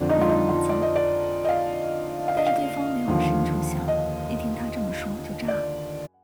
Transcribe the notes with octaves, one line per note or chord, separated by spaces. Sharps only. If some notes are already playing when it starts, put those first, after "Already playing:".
Already playing: F2 D3 F3 D4
D#4
F4
D#4
F4
D5
D#5
D5
D#5
F5
F5
D#5
F5
D#2 D3 F3
D#5
D5